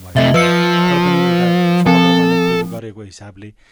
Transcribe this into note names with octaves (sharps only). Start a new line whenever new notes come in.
C3 A3 D#5 E5
F3 B4 E6 C#7
F3 C4 A4